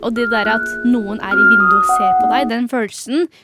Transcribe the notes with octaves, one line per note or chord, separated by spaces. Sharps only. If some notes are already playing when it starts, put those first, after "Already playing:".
Already playing: A#3 F4 G#4
F6
A#3 F4 G#4 F#6
C4 F#4 F6
D#6
F#5
A#3 D#4 G#4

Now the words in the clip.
Og det der at noen er i vinduet og ser på deg, den følelsen